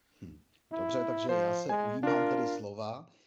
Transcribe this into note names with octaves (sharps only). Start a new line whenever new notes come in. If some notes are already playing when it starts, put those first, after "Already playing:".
E4
F3 C5
G#3 G#5
D4 F4 A#4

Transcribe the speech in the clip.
Hm, dobře, takže já se ujímám tedy slova.